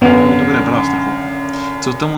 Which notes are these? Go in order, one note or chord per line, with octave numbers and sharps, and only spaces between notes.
G#1 F#2 D3 B3